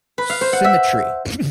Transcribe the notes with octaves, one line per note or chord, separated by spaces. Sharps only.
B4
F5
C5
F#5
E5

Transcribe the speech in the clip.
symmetry. Yeah.